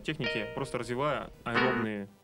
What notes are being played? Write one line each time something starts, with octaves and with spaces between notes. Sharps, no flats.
A#4 D#5
G#3 A3 B3 F#4 A#4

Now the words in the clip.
технике, просто развивая аэробные